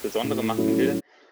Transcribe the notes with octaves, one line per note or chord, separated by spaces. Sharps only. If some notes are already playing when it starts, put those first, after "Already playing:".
A2
F#3 A3 C#4 E4